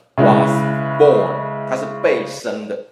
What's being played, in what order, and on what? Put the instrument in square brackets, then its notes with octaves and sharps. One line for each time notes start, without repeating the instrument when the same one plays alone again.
[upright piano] C#3 G#3 E4 B4